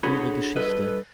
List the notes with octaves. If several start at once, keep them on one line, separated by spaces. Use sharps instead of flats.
D4 F#4 G#4 A4 C#5 B5
G2 A4 B4 D#5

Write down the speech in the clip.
andere Geschichte.